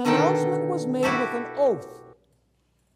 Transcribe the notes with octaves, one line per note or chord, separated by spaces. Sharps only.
B2 D3 D#3 A4 F#5 G5
E4 F#4 G4 A4